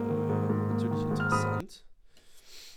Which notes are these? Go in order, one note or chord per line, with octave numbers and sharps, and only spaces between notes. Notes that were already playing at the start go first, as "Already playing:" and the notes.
Already playing: G#2 A#3
D#3
G#2
G#2
A#3
D#3
G#2
F6
G#2 B5 D#6